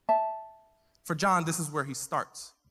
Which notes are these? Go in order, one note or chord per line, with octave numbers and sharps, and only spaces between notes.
E5 A5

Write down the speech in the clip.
For John, this is where he starts.